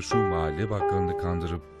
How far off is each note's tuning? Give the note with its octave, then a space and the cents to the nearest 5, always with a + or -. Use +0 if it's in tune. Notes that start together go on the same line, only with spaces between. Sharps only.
G4 -5
G4 +45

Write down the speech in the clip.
şu mahalle bakkalını kandırıp